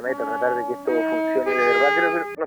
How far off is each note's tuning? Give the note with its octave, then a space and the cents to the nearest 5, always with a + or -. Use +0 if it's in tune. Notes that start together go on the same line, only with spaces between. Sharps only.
C#4 +35
D#4 +45
G#4 -30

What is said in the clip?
meta, tratar de que esto funcione de verdad. Creo que, no